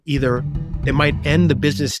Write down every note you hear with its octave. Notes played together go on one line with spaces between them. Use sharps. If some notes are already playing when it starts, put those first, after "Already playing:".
D3
D3
E3
D3
C3
A2
E2
G2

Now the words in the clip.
either they might end the business